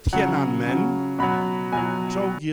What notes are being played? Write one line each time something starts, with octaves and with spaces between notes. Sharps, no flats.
C#3 F#3 F#5
C#3 F#3
B2 F#3 B5
B2 F#3 G#5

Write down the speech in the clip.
Tiananmen, czołgi